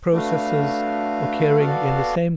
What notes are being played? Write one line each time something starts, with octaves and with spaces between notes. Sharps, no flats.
A3 D4 F#4 B4 F5
B3 F#4 A4 D5 F5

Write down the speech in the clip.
processes occurring in the same